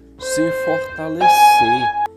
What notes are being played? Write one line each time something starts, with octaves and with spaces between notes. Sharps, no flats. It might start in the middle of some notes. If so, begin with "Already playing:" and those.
C5
G#5